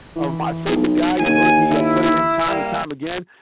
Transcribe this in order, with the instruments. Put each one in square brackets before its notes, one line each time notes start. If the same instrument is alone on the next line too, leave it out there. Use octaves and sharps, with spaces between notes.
[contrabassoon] E3
B1
[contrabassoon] D#2 [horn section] G#5
[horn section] E4
G3 A#3